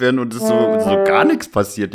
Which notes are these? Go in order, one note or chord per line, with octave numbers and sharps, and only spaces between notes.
A3
G3